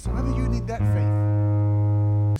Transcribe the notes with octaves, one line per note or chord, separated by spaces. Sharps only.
A#1
G#2